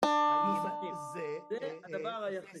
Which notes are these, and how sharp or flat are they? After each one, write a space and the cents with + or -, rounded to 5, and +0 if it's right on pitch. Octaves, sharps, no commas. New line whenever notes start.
D4 +20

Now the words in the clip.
האם. זה, זה אה, הדבר אה, היחיד.